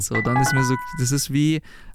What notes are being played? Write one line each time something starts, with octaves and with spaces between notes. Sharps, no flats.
B6
D6
G#5
F#6
B5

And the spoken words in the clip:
So, dann ist mir so, das ist wie,